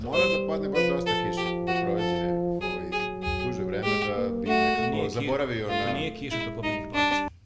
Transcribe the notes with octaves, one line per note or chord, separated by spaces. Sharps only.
G3 C5
F3 B4
A4
G4
F#4
A4
F#3 G#4
G#4
G#4
G#3 G4
A#3
A3 F#4
A3
A3 F4
A3
G#3 E4
G3 D#4
D4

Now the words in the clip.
se. Mora da padne baš dosta kiše, da prođe ovaj, duže vreme da bi nekako ki- zaboravio na... To nije kiša, to pobednik plače.